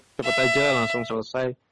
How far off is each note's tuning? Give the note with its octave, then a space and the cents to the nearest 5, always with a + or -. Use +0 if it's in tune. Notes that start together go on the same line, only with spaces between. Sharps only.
E5 +20